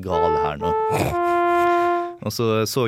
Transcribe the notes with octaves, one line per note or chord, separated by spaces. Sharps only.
A4
A4
F4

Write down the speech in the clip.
gale her nå. Og så så